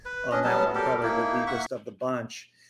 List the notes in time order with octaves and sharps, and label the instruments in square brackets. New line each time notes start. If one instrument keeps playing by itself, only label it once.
[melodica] B4
C#4 D4 D#5
F#3 G3 B3 A5
G4 A4 A#4
A#3 D#4 E4
E5 F#5 C#6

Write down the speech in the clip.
on that one probably the deepest of the bunch